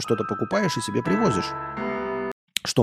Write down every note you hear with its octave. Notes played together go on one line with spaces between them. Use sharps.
D#6 E6 G6
B5 G#6
C#2 E4 A4 E6 G#6 B6
C2 G3 B3 A#5 C7